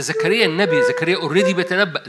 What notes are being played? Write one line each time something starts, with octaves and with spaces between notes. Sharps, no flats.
A4
A#4
B4
C5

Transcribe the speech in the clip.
زكريا النبي زكريا already بيتنبأ